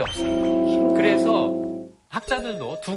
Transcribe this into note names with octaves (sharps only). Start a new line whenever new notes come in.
G#2 F#3 C4 E4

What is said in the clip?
없어요. 그래서 학자들도 두